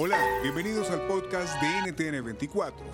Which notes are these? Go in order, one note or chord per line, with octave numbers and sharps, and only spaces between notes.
G4 B4 A5 A#6
F#4 D5
G#5 A#5 F#6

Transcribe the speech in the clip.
Hola, bienvenidos al podcast de NTN 24.